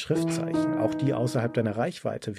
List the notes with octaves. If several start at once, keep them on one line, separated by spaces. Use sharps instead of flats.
E3
D#4